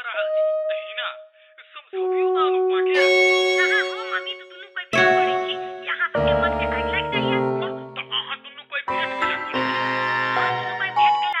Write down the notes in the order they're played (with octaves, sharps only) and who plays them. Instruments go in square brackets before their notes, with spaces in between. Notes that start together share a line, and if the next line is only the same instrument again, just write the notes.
[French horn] D#5
[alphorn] F#4
[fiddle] C#5 C#6
[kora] F#4 C#5 E5
[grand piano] D2 A#3 D#4 [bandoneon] A#4 [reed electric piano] D5
[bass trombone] C3 [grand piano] A3
[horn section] G3 C4 [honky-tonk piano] B5
[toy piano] D#4 E6 [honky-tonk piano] G6 B6 F7
[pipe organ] B2 C6 A6 [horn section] D#3 G#3 A#5 [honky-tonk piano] C4 F7
[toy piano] B4 [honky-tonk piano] F#5
[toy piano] G#5 [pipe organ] B5 [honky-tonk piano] C#6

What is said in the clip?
रहल छी। हिना समझबियो ना अनुपमा के जहाँ हम अमित दुनू कोई भेंट करे छी कि अहाँ सबके मन में आग लग जाइए मर तो अहाँ दुनू कोई भेंट कैला करे छी से? हम दुनू कोई भेंट कैला